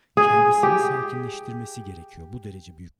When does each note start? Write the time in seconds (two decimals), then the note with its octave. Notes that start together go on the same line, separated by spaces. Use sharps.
0.17 G#4
0.63 G4